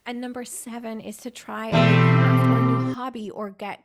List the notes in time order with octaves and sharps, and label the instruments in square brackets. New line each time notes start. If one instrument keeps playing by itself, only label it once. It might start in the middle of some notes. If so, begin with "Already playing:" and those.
[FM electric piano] B2 E3 [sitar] G3 A3 [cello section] C4